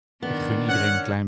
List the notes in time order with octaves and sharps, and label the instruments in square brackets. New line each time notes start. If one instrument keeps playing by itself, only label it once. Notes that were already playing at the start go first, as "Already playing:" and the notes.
[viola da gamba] D#3 D4 [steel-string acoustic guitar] B3
[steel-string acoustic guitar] C#4 [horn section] F#5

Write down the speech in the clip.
ik gun iedereen een klein